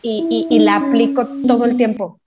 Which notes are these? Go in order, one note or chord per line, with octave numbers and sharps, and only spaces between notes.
E4
D#4
C#4
B3
B3